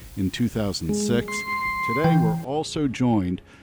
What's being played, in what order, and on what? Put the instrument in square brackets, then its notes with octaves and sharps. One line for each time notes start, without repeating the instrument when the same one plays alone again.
[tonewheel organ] G#3
C6
[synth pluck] E3 G5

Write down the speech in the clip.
in 2006. Today, we're also joined